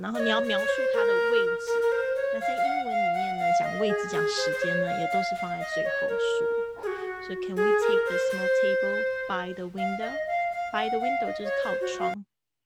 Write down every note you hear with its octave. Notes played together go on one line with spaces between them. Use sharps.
D#5
C#5
C#5
C#5
C5
A#4
A#4
A#4
C5
C#5
F5
F5
F#5
F5
F#5
F5
D#5
G#4
G#4
C5
C5
C#5
F5
F5
F5
D#5
C#5
A#4
G#4
F#4
G#4
A#4
C5
C5
F5
D#5
F5
F5
F#5
F5
D#5
C#5
C5
F#4
F5